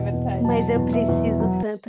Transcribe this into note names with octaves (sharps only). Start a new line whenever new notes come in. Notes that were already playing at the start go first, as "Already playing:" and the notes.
Already playing: E2 B2
E2
F#3 A5
E2
E5
E2
F#3